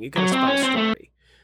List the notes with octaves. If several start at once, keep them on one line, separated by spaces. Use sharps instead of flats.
F#3
C4
C#4
C4
A3